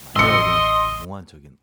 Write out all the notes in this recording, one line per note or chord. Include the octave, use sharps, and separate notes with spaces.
A1 D#5 C6 E6 C#7